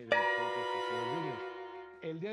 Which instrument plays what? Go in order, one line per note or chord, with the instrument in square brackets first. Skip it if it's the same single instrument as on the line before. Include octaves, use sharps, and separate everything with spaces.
[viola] F4 F#4 [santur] A#4 G#5 A#5 [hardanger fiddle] B4 B5 [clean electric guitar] D5